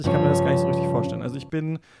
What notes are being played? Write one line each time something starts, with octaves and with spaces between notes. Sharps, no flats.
G2 C#3 F3 C#4 C#5